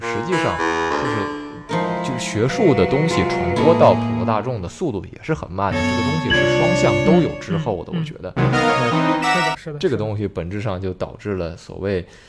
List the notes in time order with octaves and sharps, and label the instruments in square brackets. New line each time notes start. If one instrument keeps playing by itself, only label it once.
[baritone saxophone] A#2
E3
E2
D2
D3
[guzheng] F3 D#4 A#4 [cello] G#3 E4
[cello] C3 F#3 [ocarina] B4 [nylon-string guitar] F5
[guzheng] G#3 [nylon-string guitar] F4
[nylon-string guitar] A2 A#3 [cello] G#3 G#4 [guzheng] E4 A4
[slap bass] F#2 [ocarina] B3 [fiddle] A4 C#5
[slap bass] C2 D3 [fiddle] D4 C#5 [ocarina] F4 [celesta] G#6 F#7
[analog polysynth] C2 C3 D#3 F#3 G#3
D#3 B3 A#4 D#5 F5 F6
C#5 D#5
E3 C4 D#4
E5 F#5 A#5 D6 B6 E7